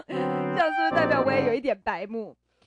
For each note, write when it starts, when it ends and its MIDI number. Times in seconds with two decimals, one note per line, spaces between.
0.12 0.57 50
0.12 0.57 54
0.12 0.57 59
0.12 0.57 60
0.60 0.89 79
0.91 1.22 34
0.91 1.22 47
0.91 1.22 60
0.91 1.22 63
0.91 1.22 67
0.91 1.22 74
1.25 1.48 44
1.25 1.48 50
1.25 1.48 51
1.25 1.48 55
1.25 1.48 58
1.25 1.48 60